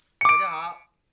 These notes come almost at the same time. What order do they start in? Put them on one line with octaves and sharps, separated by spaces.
C#7 D6 D7